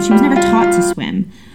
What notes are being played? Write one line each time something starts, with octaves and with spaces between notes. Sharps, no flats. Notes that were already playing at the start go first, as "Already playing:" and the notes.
Already playing: G3 F4
G3
F4
F4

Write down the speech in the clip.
She was never taught to swim.